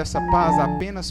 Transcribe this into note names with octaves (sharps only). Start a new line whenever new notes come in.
F3 G#5
A#5
D3 A5
G#5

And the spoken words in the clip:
essa paz apenas